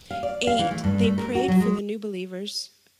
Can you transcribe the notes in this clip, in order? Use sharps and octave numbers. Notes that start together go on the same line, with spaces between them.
F5
D5
F5
E3
A3
G2
A3
A#4
F#4
F#3
G#3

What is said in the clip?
8, they prayed for the new believers.